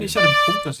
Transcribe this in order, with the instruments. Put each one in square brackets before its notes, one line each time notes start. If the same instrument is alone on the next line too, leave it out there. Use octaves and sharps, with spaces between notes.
[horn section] D5